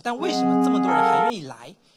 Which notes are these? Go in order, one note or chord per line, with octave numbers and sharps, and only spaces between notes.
F#3 G#3 C4 G#4 F#5
A4 A#4 F5 F#5